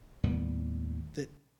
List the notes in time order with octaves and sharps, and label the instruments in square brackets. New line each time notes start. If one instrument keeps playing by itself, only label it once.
[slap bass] D#2 A2 G3 B3